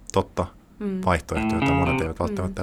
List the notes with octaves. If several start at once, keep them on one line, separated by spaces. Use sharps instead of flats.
A2
C#3
C3